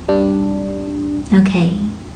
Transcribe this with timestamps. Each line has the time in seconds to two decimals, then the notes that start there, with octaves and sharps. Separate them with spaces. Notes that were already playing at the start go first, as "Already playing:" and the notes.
0.08 G3 D4